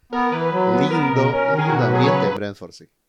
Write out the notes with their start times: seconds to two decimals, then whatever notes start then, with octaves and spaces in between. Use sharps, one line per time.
0.12 B3 A#4
0.31 E3 B4
0.52 F#3
0.71 B3
0.90 B3 A#4
1.10 B2
1.30 C#4
1.50 D#3
1.58 G#4
1.68 B2 F#4
1.82 B4
1.89 F#3
1.95 G#4
2.03 C#5
2.08 C#3 B4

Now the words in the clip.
Lindo, lindo ambiente en Brentford, sí.